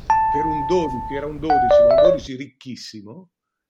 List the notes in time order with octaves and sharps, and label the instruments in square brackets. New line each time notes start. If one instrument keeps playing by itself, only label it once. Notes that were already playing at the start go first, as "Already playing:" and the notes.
[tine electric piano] A5
F#5
D5
E5
D5
C#5